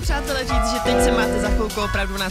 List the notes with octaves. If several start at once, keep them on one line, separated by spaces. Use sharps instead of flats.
C2
E5 F5 G#5 D6
F3 G3 B3 G4 B4 F5
B5 C#6 F#6 G#6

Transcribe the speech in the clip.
přátelé, říct, že teď se máte za chvilku opravdu na